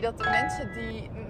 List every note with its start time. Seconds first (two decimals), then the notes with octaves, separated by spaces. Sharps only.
0.20 E6
0.23 G#6
0.27 F#5
0.30 G#5
0.33 B6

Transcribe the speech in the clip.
dat de mensen die,